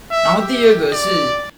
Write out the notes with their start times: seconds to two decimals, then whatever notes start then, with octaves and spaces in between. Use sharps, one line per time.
0.11 E5
0.41 G4
0.93 D5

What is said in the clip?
然后第二个是